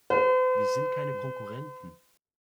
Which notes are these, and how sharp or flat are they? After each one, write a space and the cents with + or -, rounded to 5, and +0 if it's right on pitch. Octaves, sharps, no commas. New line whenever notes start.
C5 -45